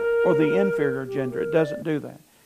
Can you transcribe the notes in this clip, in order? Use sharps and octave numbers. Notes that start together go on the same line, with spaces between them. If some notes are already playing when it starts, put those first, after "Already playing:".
Already playing: A#4
G4
A#4
D5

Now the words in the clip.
or the inferior gender. It doesn't do that.